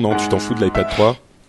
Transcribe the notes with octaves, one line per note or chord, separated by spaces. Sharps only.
G#2 G#3 F#5
E5